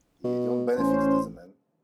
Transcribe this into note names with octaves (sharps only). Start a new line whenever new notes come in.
B2
A1 C#4 C5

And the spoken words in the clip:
и един от бенефитите за мен,